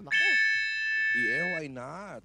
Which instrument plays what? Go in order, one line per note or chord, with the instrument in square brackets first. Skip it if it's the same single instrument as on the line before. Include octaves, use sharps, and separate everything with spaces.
[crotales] G#6 A6 C#7 E7 G7